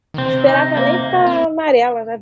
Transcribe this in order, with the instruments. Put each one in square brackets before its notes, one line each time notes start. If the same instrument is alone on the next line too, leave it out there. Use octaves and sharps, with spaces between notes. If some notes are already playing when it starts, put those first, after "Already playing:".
[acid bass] D#3
[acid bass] C3 [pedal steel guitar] C4
[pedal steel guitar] D#4
A#3
[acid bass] C4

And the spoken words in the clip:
Esperava nem ficar amarela, né?